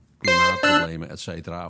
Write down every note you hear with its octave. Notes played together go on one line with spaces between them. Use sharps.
C5 C7
D4 E6 F#6